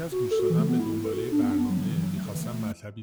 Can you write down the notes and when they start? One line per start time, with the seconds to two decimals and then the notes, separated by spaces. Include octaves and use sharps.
0.12 F#4
0.31 A4
0.39 F#4
0.50 E3
0.59 A3
0.68 B3
0.80 E4
1.04 A4
1.13 F#4
1.32 D4
1.41 B3
1.50 D4
1.60 B3
1.70 F#3
1.78 D3
1.91 E3
2.03 F#3
2.16 A3
2.25 D3
2.34 E3
2.43 A3